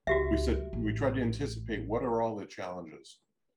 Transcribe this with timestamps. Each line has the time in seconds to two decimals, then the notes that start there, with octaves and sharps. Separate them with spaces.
0.07 C#2 F#4 G4 E5
0.73 A1